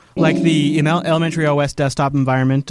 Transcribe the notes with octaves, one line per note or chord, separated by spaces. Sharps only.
F3 G3 C#4 D4 E4 F4